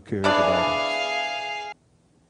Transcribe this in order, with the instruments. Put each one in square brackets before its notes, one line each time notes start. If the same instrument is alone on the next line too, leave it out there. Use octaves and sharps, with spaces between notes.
[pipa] E3 D4 D5 [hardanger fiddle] G#4 F5